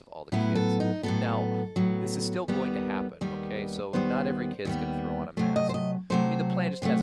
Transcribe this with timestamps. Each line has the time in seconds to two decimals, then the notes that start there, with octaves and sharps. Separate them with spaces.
0.32 A2 F#3 B3 E4
0.55 A4
0.80 D#4
1.03 A2 F#3 B3 A4
1.76 A2 F#3 B3
2.48 D#2 D#3 G3 B3
3.21 D#2 D#3 G3 B3
3.93 D#2 D#3 G3 B3 C5
4.65 D#2 D#3 G3 B3
5.37 C3 F#3 A3 C5
5.56 D#5
5.69 C5
5.74 D#5
6.10 C3 F#3 A3 C5
6.82 C3 F#3 A3